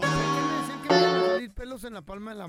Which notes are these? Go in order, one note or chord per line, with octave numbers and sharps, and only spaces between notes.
D#2 C#4 C#5
F3 F#4 A4 C#5